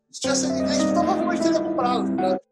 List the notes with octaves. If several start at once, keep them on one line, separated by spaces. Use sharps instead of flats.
F#2 D3 F#3 C4 C5
E5
B2 G3 A#3 C#4 D#5
D5
D#4 D#5
A2 F3 G#3 C4 F4
G2 D#3 E4 F4 E5
A#2 G3 C4
D#3 G3 C4 F#4 F#5